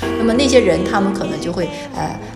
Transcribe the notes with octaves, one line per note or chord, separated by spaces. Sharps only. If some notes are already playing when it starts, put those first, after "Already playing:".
B3 E4 F#4 G4 A#4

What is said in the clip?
那么那些人他们可能就会呃